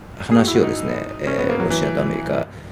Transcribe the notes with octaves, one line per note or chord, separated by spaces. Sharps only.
G#4
F#4
E4
F#4
D#4
C#4
B3
A#3
F#3
E3